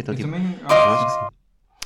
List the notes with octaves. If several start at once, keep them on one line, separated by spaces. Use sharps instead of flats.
F4 D#5 C6 D6